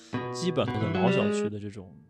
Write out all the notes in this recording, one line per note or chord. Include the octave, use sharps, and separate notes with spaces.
B2
B2
E3
F#3
G3
G#3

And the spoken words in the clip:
基本都在老小区的这种